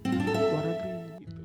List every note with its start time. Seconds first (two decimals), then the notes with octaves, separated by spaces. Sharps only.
0.05 C4
0.12 F4
0.20 D4
0.27 A4
0.34 E5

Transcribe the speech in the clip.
luar negeri. Gitu.